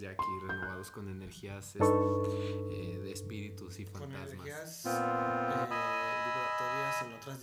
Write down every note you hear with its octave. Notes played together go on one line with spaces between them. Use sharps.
C6
G6
F#6
G2 D4 D#4 A4 B4 C#6
A#2 B3 C4 F4
D#5 G#5 B5 D#6 E6